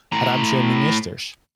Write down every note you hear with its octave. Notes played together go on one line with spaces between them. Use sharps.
A2 A#5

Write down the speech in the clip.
Arabische ministers.